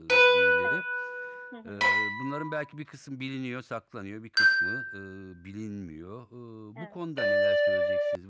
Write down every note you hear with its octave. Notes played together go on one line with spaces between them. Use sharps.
B4
B5
G6
D5